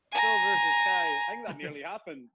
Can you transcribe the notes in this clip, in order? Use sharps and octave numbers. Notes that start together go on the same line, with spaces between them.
G#5 A#5